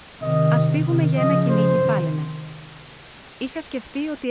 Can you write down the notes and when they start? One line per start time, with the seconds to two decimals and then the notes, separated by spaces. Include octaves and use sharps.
0.22 C3 D#3 D#5
0.85 C3 D#3
1.17 C#3 F3 D#5
1.50 C5
1.81 C3 D#3